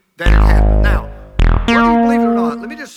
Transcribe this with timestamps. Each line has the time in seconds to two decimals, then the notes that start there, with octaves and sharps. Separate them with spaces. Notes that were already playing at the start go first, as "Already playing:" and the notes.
0.26 G#1
1.39 E1
1.68 A#3